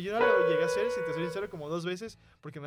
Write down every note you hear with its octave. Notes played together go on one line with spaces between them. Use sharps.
A#4 B4 C#5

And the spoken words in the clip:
Yo no lo llegué a hacer, si te soy sincero, como dos veces, porque me